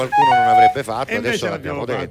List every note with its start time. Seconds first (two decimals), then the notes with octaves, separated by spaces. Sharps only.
0.12 G#5
0.22 A#5
0.32 F#5